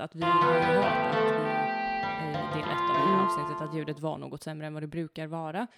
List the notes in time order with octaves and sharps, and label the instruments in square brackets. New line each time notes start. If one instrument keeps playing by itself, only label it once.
[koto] F3 [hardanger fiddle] F4
[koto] G3 B3
[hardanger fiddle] G4
[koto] G3 B3
[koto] F3 A3 [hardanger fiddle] G4
[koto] F3 A3 [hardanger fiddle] A4
[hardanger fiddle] G4
[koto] G3
F3
F3
[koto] G3 [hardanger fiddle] F4
[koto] F3 A3